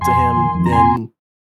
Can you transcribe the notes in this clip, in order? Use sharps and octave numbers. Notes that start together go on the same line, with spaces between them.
F2 G#5 C6
F2
D#3
F2
A#5
C3 G#5 C6